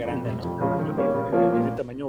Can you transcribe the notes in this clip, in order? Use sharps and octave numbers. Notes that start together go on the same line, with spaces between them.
F2
C3 G3
F2
C#3 F3 G#3 C#4
D#3
G3 A#3 C#4
C#3
F3 A#3 C#4 F4
A#2